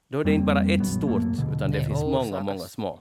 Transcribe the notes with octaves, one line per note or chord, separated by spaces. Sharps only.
F2 G3 A#3 C4
D1 A#1 F#3 B3
D1 F#2 A3 A#3
D#1 B2 D3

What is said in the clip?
Då är det inte bara ett stort, utan Nej, det finns många, många små.